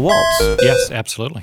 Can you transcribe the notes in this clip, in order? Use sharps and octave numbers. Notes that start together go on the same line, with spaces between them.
E5 C6 G#6
G#1 A#4
B4 C5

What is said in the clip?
waltz, Yes, absolutely.